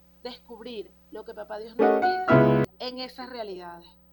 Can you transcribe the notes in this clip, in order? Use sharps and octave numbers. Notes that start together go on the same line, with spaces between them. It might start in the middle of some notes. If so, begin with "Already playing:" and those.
A3 C#4 G4 A#4 D#5 F#5
F#5
C#2 G#3 B3 E4 E5 F6